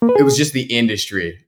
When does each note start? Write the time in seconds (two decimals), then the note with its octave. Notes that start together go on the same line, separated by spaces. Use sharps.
0.02 A#3
0.09 B4
0.15 G#4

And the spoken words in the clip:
It was just the industry.